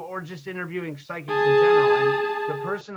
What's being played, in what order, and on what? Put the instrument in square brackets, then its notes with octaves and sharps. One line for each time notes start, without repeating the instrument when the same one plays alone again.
[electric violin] G#4 A5